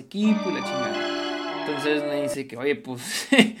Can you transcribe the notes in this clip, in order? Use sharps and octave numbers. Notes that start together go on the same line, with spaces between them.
G3 D4 D#4 D#5 D6
G3 D4 F4 F#4 F#6
E5 G#5 C6
D#3 D4 F#4
D4 E4 D#5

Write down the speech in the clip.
equipo y la chingada. Entonces me dice que, oye, pues,